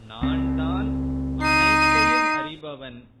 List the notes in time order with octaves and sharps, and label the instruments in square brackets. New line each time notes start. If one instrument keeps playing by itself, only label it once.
[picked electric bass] C#2 C4
[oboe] D#4 [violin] C7 D#7